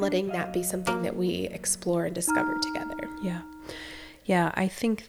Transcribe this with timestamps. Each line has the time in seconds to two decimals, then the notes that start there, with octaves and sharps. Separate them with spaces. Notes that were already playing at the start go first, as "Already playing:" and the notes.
0.02 D4
0.27 F#3 D#5 F5
0.87 A#3
2.27 D#4 A#5 F6